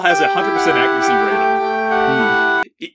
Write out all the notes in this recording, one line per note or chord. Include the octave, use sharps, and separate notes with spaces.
G4 G5
E4
F#5
G4
G4 G5
A3
A3
G4 F#5
E4